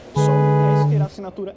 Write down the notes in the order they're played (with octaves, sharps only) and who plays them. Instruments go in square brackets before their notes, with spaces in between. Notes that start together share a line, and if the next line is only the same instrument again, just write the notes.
[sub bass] D3 [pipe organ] G#3 G#4 B4